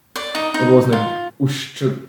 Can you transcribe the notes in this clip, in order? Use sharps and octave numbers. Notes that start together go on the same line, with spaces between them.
D5
D#4
D#4
F4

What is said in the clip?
rôzne, už čo,